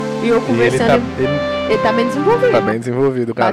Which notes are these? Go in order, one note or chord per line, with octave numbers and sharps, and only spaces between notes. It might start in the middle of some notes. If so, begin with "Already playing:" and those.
Already playing: D3 A3 C4 A4 C5
E2 D3 G3 C4
D5
C3 E3 G3 D4 C5
G4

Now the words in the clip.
E eu E ele conversando, tá, ele ele tá bem desenvolvido. tá bem desenvolvido, cara.